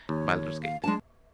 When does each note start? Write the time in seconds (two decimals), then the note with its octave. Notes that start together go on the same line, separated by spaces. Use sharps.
0.09 D#2 C#5
0.63 F5
0.84 G#3 D4 A5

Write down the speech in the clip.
Baldur's Gate